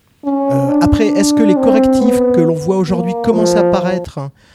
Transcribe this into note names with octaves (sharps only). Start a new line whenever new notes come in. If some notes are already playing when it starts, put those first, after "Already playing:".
C#4
D4
C4
B3
A#3
F3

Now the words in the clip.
Euh, après, est-ce que les correctifs que l'on voit aujourd'hui commencer à apparaître